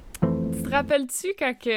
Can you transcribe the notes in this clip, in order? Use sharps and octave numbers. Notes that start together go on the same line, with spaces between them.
F2 E3 A3 C4